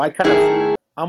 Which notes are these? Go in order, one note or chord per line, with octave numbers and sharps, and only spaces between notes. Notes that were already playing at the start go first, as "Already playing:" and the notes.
D#3 A3 E4 G#4